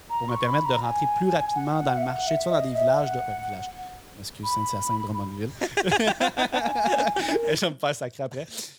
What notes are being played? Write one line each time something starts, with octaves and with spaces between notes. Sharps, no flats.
A#5
C#6
B5
A#5
G#5
F#5
F#5
E5
F#5
E5
D#5
E5
F#5
B5
G#5
A#4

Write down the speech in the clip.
pour me permettre de rentrer plus rapidement dans le marché, tu vois, dans des villages. De... Ben. Je m'excuse, Saint-Hyacinthe, Drummondville. je vais me faire sacrer après.